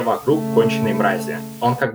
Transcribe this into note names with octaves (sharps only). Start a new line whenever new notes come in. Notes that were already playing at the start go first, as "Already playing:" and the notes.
C#3 A3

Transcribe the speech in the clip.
вокруг конченые мрази. Он как